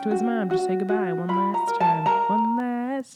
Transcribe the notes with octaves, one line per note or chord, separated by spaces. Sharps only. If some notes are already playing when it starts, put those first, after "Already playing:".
Already playing: C#4 G5
F#4
F#4
F#4
F4 B5
A#5
A#4
A5
A#4 A#5